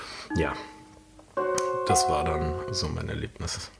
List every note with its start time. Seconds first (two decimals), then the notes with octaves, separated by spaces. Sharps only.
0.30 D#4
1.37 F#4 C5 C#5
1.89 E5 F#5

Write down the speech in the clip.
ja, das war dann so mein Erlebnis.